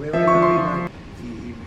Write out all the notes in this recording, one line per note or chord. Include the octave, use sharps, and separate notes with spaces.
F3 E5
C#6
F3
C6
F3